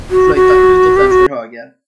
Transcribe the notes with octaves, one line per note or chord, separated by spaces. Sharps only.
F#4
F#4
G4
G4
F#4